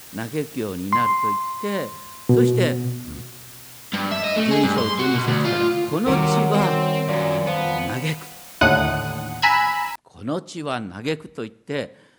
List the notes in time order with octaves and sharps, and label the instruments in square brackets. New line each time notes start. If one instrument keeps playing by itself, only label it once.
[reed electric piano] C6
B2
[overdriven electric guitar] G2
E5
D#5
A3
G#4
G2
C6
F#4
B2
D2
F4
[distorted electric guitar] C3 [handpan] D#3 G3 A#4 [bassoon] F#3
[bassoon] F#2 [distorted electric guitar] C4
[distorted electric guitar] F#2 [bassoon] A#2
[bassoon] F3 [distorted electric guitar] B3
[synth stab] D#2 A2 D3 F#5 D#6 F#6
G#5 A#5 B5 E6 F#6 G#6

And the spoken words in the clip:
嘆くようになると言って、そして、12章12節から、この地は 嘆く。この地は嘆くと言って、